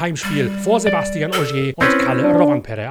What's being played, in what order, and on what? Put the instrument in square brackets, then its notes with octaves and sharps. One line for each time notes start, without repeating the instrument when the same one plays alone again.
[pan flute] G3
[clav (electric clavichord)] D5
[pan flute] A4
[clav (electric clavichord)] C4 C#4 B4 [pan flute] E4
[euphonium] D4